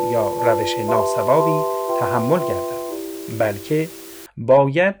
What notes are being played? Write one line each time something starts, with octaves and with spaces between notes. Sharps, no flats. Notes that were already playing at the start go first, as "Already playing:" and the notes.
Already playing: F4 B4 D5 A5
F4 B4 D5 A5
G4 B4 E5 A5 C6
G4 B4 E5 A5 C6
F4 B4 E5 G5 C6
F4 B4 E5 G5 C6
E4 G4 D5